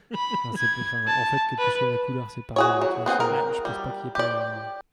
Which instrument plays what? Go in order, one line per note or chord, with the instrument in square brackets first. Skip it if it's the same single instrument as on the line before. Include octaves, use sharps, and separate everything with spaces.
[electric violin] B5
G#6
A5
B4
[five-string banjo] F#4 G#4 C#5
F#3
B3 C4 G#4 F#5
A#4
G3
G4 D5